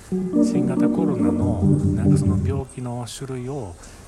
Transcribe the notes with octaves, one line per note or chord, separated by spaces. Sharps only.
F#3
A#3 D4
F#3
A#3 D4
F#3
A#3 D4
F#2
D3 G3
F#2
D3 G3
F#2